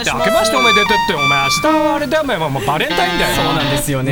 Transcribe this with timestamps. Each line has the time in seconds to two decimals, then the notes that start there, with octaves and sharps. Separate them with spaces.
0.19 E5
0.57 D6
0.88 A#5
1.18 D6
1.64 D#4
2.91 F3
3.33 C#3
3.60 B2 D4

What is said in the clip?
って明けましておめでとうってお前明日はあれだよお前もうバレンタインだよ。そうなんですよね。